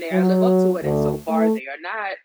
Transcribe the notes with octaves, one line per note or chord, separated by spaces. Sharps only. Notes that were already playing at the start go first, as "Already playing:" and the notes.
F#3
D2
A3